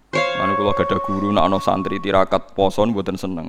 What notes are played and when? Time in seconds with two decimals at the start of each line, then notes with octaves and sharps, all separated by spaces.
0.13 C5 C#5 F5 C#6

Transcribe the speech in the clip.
Mana kalau gada guru nak ono santri tirakat poson buatan seneng.